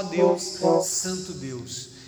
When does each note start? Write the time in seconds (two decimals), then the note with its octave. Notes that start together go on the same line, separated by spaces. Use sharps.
0.16 F3 G3
0.62 E3 F#3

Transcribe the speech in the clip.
oh Deus, Santo Deus,